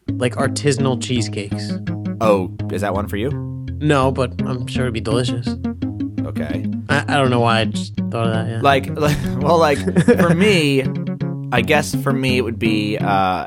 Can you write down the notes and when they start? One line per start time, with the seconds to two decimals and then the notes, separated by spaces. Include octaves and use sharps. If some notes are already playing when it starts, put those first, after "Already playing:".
0.08 G#2 C#4
0.39 A#3
0.44 G#2 C4
0.80 G#2 A#3
1.16 G#2
1.51 G#2 G#3
1.69 F#3
1.87 G#2 F3
2.05 F#3
2.23 G#2 F#3
2.59 G#2
2.95 F2
3.31 C3
3.68 F2
4.02 F2
4.39 C3 G#3
4.75 F2 A#3
5.11 C3 C#4
5.28 C4
5.47 F2 A#3
5.64 A#3
5.82 G#2 C4
6.00 C#4
6.18 G#2 C4
6.36 A#3
6.50 C#4
6.53 G#2 C4
6.64 G#3
6.72 A#3
6.90 G#2 A#3
7.08 C4
7.25 G#2 A#3
7.33 C4
7.40 A#3
7.50 G#3
7.62 G#2 G#3
7.74 F#3
7.97 G#2 F#3
8.24 F#3
8.33 G#2 F3
8.69 F#2 D#3
8.88 D#3
9.05 F#2 F3
9.24 F#3
9.41 F#2
9.77 F#2
10.09 G#3
10.13 F#2 F#3
10.49 C#3
10.85 C#3 F#3
10.95 F3
11.07 F#3
11.20 C#3 F3
11.57 F#2 F#3
11.74 G#3
11.93 C#3 C4
12.10 A#3
12.28 F#2 G#3
12.65 C#3 A#3
13.00 C#3 F3